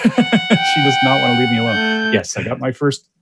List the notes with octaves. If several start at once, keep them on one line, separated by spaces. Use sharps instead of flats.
F#5
G5
A3 G6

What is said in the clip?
she does not want to leave me alone. Yes, I got my first